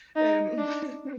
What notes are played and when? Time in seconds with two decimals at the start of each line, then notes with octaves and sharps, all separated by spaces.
0.16 D#4
0.58 D4